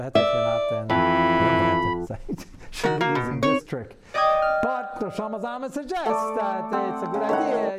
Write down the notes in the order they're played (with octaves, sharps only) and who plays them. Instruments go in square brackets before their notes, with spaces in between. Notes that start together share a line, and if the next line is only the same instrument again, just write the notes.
[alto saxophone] D5 [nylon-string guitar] E5
[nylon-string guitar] F2 [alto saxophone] E3 [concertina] B5
[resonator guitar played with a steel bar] D#3 F#4 [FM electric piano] A#4
[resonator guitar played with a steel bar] A#3 [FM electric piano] F#4
[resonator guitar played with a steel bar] B2
[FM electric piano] A1 C#3
[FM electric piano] C4 D#4 [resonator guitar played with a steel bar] C#5
[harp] D5 D#5 G5 D6 D#6 G#6
F6
[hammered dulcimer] A3 [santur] A4 D5
[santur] C4 A4 F#5
[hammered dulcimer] C#3
[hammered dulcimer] D#3 A3 E4 [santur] C#5 F#5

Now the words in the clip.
a heter. If you're not, then you don't have a heter. So you shouldn't be using this trick. But the Shamazama suggests that it's a good idea.